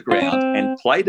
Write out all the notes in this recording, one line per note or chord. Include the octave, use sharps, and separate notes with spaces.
F4
C#4
C4